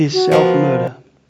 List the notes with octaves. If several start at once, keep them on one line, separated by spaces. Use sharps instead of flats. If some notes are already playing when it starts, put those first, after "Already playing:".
F#4
F3 B3 A#4